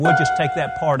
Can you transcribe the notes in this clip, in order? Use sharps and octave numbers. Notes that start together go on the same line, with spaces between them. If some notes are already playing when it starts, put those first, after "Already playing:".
F5 F#5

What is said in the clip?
we'll just take that part